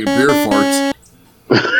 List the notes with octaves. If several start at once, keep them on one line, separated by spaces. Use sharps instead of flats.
C#4
D4
C#4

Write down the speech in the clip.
and beer farts.